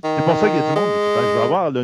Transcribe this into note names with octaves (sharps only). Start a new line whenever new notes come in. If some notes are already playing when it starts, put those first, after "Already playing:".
D#3
G#3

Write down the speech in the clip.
C'est pour ça qu'il y a du monde qui dit, ben, je vais avoir le